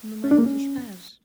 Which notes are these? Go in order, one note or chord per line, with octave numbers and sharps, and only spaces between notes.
C#4
D4
A#3
C#4